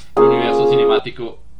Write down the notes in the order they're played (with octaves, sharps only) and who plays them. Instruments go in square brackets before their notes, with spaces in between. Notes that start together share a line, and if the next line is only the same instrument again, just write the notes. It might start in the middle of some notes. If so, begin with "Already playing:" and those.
[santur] A#3 C#4 F4 G#4